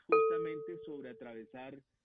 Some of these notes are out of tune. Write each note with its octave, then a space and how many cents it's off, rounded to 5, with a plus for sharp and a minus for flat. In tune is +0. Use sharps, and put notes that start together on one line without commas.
A4 +15